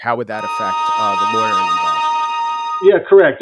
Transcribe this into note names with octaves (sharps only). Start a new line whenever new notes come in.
A#5 D#6